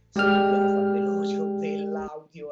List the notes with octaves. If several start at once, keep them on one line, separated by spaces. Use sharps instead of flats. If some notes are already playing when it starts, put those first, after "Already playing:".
G#3 G4 D5 G5 F6